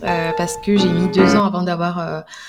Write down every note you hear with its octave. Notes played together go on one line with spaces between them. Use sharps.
A#4 A5
B2 D4 G#4
C#2 A2 D3 F3 A3